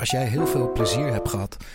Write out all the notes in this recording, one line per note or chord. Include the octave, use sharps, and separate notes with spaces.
F#5
C4 E4 F#4 C5
F4 A4 D5 D#5